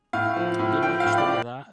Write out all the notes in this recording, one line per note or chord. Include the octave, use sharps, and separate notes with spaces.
A2 F5
F3
A2
F3 G5
F5
A2
D5